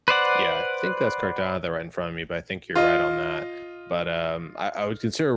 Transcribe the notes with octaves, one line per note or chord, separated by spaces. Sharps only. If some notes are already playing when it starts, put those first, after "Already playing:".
B4 C5 D5 F#5
F4 D#5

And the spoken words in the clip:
Yeah, I think that's correct. I have that right in front of me, but I think you're right on that. But um, I, I would consider